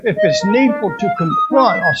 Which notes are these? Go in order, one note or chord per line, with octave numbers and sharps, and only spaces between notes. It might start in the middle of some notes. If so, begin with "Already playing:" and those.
D#5
D#5
A#4
A5
D4
A#4
F5
E6
D#6
D#4
E5
G#6